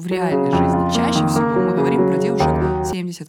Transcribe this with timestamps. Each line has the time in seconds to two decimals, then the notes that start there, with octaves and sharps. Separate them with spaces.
0.11 F#3
0.31 C#3
0.53 F2
0.73 F4
0.95 A#3
1.15 D#3
1.36 A#3
1.56 F#3
1.77 C#3
1.98 F#3
2.19 C#3
2.40 D#2
2.61 F#3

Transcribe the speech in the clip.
в реальной жизни, чаще всего мы говорим про девушек 70